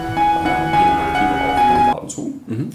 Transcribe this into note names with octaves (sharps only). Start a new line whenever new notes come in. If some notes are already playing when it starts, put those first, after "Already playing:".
Already playing: E3 F#5
E3 G#5
E3 F#5
C#2 G#5
C#3
F#5
C#3
F#5
B2 G#5
G#5